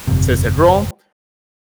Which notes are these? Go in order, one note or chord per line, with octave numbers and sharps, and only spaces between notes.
G1 F2 C3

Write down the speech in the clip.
se cerró